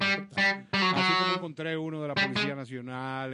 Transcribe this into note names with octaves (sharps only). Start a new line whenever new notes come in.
G3
G3
G3
F#3
F#3
G3
G#3